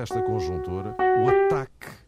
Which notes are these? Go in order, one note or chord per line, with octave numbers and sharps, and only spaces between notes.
F#4
F#4
G4